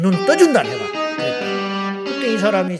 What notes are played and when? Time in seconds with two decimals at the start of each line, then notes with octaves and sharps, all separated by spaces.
0.13 G4
0.65 G#4
0.95 D#4
1.19 B3
1.41 G3
2.07 C#4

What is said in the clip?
눈 떠준다 내가. 그랬대. 그때 이 사람이